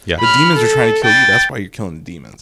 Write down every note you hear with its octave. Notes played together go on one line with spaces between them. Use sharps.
B5 F6
A4
G5 A6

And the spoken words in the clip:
Yeah. The demons are trying to kill you. That's why you're killing the demons.